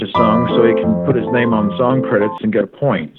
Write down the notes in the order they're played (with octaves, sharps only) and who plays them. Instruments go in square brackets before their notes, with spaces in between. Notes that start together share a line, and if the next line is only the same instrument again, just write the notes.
[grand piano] F2 B5 D6
E3 A3 C4
F2
E3 A3 C4
A5
B5
C6
F2 B5 D6
E3 A3 C4
A5 C6